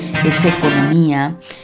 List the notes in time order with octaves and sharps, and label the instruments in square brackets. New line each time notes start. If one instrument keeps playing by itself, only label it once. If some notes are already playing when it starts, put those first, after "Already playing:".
Already playing: [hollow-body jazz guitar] D3 F3 A3 D#4
[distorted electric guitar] D#3
D#3
F3
[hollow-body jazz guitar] D3 A3 D4 F4 [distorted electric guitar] G3